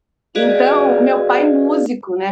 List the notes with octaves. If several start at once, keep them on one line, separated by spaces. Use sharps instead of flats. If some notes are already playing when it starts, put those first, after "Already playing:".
F#4 G#4 B4 D5 D#5 F5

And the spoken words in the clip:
Então, meu pai músico, né?